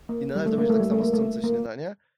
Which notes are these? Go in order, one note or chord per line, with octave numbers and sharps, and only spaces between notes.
A#3
G3
A3
A#3
A3
G3
A3
A#3
A3
A#3